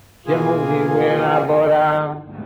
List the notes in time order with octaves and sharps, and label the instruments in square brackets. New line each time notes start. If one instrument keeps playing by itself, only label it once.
[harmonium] B2 E3 A#3 F4 G#4 G#5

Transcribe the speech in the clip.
ဖြစ်မှုသည်ဝေဒနာပေါ်တာ